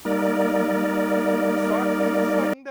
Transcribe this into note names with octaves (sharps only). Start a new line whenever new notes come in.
G3 A#3 D#4 A#4 D5